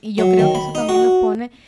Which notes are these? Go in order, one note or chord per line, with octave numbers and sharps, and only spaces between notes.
F#3
D#3
B5
D#4
F#4